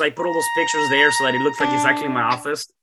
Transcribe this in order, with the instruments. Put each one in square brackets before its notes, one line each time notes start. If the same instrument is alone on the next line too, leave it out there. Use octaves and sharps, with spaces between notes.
[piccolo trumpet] A#5
[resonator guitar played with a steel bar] D4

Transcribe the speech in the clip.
I put all those pictures there so that it looks like it's actually my office.